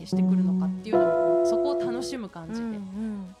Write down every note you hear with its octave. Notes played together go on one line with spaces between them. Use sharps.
F#3
F4 B4 E5 F5